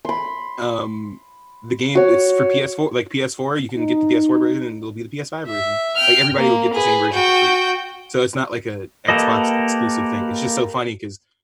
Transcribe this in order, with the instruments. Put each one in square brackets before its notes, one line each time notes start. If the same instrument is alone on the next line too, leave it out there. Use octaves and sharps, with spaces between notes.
[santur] B5 C6
F#4 C#5
[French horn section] D#4
[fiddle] E5
G5 F6
A#3
G#4 B4
F#4 G5
[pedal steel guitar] A#3 G4 A4 B4 D#5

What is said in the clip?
um the game it's for PS4, like PS4, you can get the PS4 version and it'll be the PS5 version. Like everybody will get the same version for free. So it's not like a Xbox exclusive thing. It's just so funny because